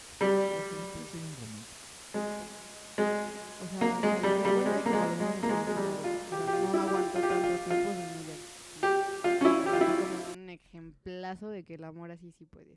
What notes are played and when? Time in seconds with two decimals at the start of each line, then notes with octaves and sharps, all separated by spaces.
0.21 G3
2.14 G#3
2.98 G#3
3.81 A#3
4.03 G#3
4.23 G3
4.45 G3
4.66 G#3
4.86 A#3
4.93 G#3
5.20 G#3
5.43 A#3
5.49 G#3
5.67 G#3
5.76 G3
6.04 F4
6.32 G4
6.47 G4
6.53 F4
6.74 E4
6.87 G4
6.95 F4
7.16 F4
7.23 G4
7.30 F4
7.44 F4
7.70 F4
8.83 G4
9.24 F4
9.41 C#4
9.45 E4
9.66 G4
9.73 F4
9.81 E4
9.89 F4